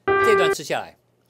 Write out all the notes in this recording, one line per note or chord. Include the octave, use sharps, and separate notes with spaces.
G4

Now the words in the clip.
这段吃下来。